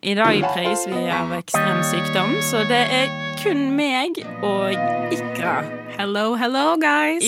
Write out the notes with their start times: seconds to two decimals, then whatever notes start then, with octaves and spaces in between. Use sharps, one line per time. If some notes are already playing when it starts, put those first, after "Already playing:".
0.25 D#2 D3 D#3 F3
0.41 C#5 F5 F#5 G#5 A5 B5
0.64 F4 A4 C5 F5 A5
0.92 B3 D#5
1.10 E2 A#5 C#6 B6
1.54 D#2 G3 C#5 D#5
4.21 A#2 F3 F#3 B3 D4 D#5
4.73 D#3 F4 F5
5.45 E3 D#4 G#4